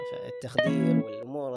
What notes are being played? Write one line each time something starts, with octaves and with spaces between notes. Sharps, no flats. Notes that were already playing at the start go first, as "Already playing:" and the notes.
Already playing: B4
D#5
E3 A#3 C#4 E4 C#5